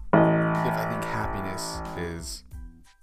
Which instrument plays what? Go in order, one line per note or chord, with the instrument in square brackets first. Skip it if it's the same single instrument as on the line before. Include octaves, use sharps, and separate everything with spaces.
[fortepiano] A1 D#5